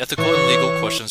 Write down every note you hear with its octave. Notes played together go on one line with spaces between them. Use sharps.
E3 C#5 C#6